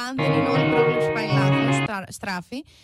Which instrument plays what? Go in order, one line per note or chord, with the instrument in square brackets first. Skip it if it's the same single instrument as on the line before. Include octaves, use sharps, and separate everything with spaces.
[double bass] D#3 [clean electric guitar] C#4 F4
[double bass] D#3 [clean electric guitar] D#4 F#4
[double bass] C#3 [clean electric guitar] F#4
[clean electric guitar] G#4
D#4 F#4
F4 G#4